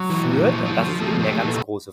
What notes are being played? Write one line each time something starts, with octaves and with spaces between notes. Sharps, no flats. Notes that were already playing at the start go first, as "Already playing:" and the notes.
Already playing: F#3
E3
A#2
F3
F3
F3
F3 A3
G#3
F3 A3
A#2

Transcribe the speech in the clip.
führt, und das ist eben der ganz große